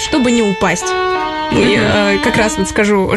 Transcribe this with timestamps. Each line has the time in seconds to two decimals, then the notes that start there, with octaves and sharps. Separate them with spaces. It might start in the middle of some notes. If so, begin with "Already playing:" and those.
Already playing: A4
0.80 F#4
1.15 D#4
1.51 D4
1.87 D4
2.23 D#4